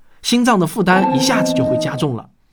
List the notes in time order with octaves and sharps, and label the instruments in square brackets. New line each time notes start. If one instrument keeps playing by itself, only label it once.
[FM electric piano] E3 B3 C4 [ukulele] C5 A5
[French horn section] D#5
[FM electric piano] D#4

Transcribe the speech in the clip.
心脏的负担一下子就会加重了，